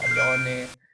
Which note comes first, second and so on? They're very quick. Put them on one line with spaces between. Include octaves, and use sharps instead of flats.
C7 G6 F6 D7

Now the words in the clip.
aviones,